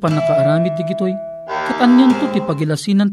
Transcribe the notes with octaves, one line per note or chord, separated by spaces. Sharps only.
E3 E4
D#2
G#3 C4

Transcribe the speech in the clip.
panakaaramid digitoy? Ket anyan to ti pagilasinan